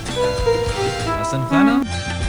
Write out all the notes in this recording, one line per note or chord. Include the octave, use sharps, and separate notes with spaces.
B4
A#4
G4
E4
C#4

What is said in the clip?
हसन खाना